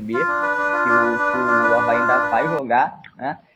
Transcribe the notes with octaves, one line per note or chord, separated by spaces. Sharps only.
F4
D4
B4
D4
F4
D4
B4
D4
F4
D4
B4
D4
F4
D4
B4
D4